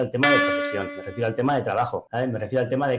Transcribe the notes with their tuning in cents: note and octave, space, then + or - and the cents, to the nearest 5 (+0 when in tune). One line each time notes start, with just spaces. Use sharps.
D4 -35